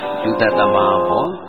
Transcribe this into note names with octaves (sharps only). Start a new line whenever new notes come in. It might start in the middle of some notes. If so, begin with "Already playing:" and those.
Already playing: G3 B3 D4
F3
G#3 C4
F3
G#3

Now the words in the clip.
လူသက်သမားပေါ့